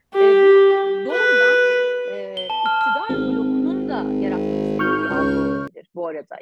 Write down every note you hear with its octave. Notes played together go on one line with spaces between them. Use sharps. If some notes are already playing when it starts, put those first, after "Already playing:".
G4
B4
G7
A5
F6
F6
G#1 C4
G#1 C#6 F6 G6
C#2